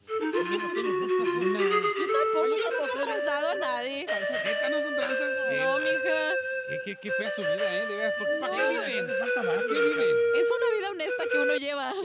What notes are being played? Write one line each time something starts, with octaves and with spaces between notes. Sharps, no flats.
A4
D#4
F4
F4
F4
G4
F#4
F#4
F4
F#4
G4
G#4
G#4
G4
A4
A#4
C5
C5
C#5
D5
D#5
D5
D#5
D5
C#5
C5
C5
D5
D5
D5
C5
C#5
B4
C5
B4
A#4
B4
A4
A#4
A#4
B4
A#4
B4